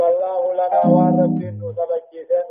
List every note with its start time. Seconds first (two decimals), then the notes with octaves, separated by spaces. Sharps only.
0.72 D#5 F5 G5
0.84 E3 F#3 G3 B3 D#4
1.43 G#2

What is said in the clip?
الله لنا والرب نسبجيسين